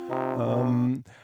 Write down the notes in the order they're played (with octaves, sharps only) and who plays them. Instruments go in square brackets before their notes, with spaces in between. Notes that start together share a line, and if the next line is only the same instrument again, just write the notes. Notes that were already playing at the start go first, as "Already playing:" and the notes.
Already playing: [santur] C4 F4
[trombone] C3 [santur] D#4
[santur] D4
[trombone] C3
[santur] D4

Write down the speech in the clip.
Ähm,